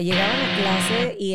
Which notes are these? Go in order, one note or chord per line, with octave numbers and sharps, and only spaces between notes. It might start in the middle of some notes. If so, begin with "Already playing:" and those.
F#2 F3